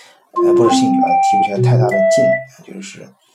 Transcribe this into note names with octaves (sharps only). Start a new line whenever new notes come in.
F4
C4
G5
B2
E5